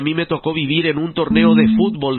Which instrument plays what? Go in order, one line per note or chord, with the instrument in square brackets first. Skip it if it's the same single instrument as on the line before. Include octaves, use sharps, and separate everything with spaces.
[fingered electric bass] A3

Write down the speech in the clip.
mí me tocó vivir en un torneo de fútbol